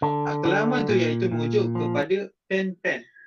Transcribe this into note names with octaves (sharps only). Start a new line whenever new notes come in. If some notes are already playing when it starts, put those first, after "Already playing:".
D3
D3
A#2
A#2
F3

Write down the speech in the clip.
Aqlamun tu iaitu merujuk kepada pen-pen.